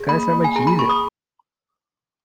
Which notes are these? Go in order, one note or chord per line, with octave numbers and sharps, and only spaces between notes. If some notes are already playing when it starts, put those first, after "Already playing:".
Already playing: G#4
A#3 B5
A#3
G#5
G#4 A#5
B5
G#4 C#6
D#6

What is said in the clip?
caem nessa armadilha.